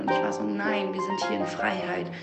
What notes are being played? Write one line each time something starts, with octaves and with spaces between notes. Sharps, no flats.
D4 G4 C5 G5 A#5
D4 G4 C5
C6
A#5
F4 C5 F5 G#5
D#5 G5
D5 F5
F4 C5 D#5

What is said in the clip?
Und ich war so, nein, wir sind hier in Freiheit.